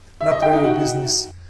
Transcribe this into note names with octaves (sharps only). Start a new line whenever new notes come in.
E5
D#5
G5
D#4
F#4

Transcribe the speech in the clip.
napravio je biznis,